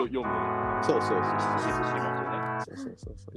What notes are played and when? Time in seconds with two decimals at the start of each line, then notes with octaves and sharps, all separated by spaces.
0.23 A2 G#3 B3 F#4
0.90 G#2 D#3 G#3 B3
1.23 E4
1.58 B2 A3 D#4
1.92 C#4
2.25 B2 A3 E4